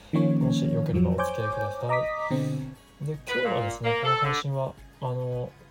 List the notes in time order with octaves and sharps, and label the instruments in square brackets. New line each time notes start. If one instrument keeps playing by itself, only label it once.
[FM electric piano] D#3 F3 A#3 C#4 C#5
F2 F3 F#3
C5 C#5 G#5 D6 G6
D#5 A#5 D6 D#6 B6
B2 D3 C4
[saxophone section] B4
A#2
A#3
A4
D3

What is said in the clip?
もしよければお付き合いください。で今日はですねこの配信はあの